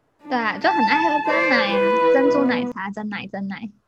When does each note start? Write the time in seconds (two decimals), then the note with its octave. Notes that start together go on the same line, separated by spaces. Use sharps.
0.22 D4
0.64 A5
1.26 C5 D5
1.66 E4 B4
2.33 B3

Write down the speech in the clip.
对啊，就很爱喝真奶啊，珍珠奶茶、真奶、真奶，